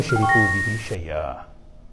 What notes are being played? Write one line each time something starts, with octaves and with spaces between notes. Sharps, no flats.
F6
G5
C#6
A#6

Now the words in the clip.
شریکو بھی شیا